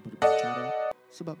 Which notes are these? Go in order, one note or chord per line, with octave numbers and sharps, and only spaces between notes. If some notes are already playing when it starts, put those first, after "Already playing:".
A4 D5 D#5 F#5